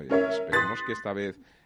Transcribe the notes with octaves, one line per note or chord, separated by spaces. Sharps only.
C#4 A#4 C#5 E5
C6 D#6 F#6 A6 B6